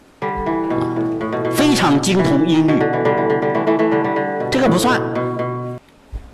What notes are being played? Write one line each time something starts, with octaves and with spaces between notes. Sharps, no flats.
D3 G3
E3
B2
A2
A2
B2
B2
B2
E3
B2
D3
E3
D3 G3
E3
D3
D3 G3
E3 A3
E3 A3
E3 A3
D3 G3
D3 G3
D3
B2
A2
B2
B2
B2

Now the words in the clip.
啊，非常精通音律。这个不算，